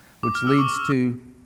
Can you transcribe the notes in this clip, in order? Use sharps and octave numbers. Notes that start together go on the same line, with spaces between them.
D6
F6
E6
C#6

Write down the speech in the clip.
which leads to